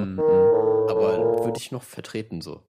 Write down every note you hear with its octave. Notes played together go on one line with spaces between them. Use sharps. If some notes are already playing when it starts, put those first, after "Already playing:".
D#3
A2
A2
A#2